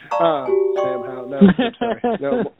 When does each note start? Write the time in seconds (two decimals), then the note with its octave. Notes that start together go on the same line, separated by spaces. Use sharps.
0.11 D5 F5 A5 A#5 C#6 E6
0.46 F#4 G4 G#5
0.76 D5 D#5 G5 C6 C#6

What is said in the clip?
Uh, Sam Howell, no, I'm sorry, no,